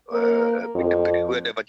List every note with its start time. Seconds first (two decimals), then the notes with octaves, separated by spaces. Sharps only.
0.12 A#3
0.75 F2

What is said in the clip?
uh met 'n periode wat